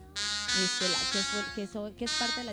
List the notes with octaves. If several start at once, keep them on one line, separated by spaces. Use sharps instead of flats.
G#3
B3
C4
C#4
D#4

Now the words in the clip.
Este, la, que, fue, que, so- que es parte de la